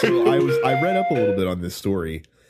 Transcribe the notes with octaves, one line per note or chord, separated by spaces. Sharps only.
F4
A#4
F5
B4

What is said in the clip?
So I was I read up a little bit on this story,